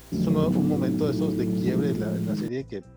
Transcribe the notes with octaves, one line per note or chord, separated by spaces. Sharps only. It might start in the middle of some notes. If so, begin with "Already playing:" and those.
F2 D3 F#3 A3
A2 F#3 B3 D#4
A2 F#3 B3 D#4
B1 A2 F#3
B1 A2 F#3
A2 F3 G#3
A2 F3 G#3
D#3 G#3